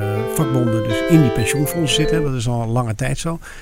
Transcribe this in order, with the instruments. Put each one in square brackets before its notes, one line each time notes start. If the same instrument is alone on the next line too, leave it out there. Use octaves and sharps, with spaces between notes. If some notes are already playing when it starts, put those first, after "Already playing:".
Already playing: [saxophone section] G4 [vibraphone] B4
[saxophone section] A3
[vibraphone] E4 [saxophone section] C5
[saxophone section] C5
[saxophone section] E4 [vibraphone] G4
[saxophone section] G4 [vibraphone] A4
[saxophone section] C3 [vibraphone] A4
[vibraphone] C5
[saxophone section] F3
[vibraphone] B4
[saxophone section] A3 [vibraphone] A4
[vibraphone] B4
A4
[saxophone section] D4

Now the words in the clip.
vakbonden dus in die pensioenfondsen zitten. Dat is al een lange tijd zo.